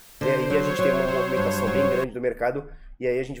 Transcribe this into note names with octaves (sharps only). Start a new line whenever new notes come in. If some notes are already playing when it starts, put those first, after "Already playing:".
D3 C5
F#3
C#5
F#3
F#3 C5
G2
F#3